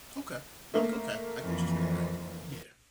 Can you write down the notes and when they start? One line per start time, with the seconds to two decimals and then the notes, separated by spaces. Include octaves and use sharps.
0.74 A3 A#3
1.43 F2 E3